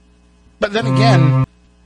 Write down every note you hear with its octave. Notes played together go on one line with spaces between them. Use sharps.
C3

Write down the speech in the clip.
But then again,